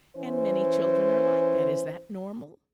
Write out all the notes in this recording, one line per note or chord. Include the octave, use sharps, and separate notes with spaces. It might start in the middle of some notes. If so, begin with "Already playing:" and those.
E3 C#4 C5